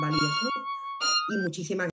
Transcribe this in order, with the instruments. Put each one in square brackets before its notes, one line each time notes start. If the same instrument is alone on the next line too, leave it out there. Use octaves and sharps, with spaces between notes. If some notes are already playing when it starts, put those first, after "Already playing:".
Already playing: [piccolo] C#6
[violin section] F6
[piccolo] D#6 [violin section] F6
[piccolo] G6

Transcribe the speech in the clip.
valioso. Y muchísimas